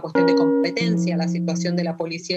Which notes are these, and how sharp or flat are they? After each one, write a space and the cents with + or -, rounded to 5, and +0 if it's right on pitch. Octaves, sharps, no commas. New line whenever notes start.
C#4 +0 A#4 +35
F3 +0 E4 -15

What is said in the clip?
cuestión de competencia la situación de la policía